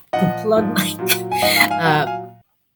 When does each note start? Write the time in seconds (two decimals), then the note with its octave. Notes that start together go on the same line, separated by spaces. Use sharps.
0.13 A#2 F3 D#5 F#5
0.56 G#2 F3
0.99 A#2 F#3
1.32 G#5
1.42 G#2 F3 D#5 F#5
1.56 F5 G#5
1.70 F5 G#5
1.85 A#2 F#3 F#5 A#5
2.07 F5 G#5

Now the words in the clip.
to plug my Uh,